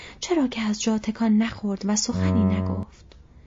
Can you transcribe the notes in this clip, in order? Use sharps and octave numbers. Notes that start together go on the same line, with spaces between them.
F#2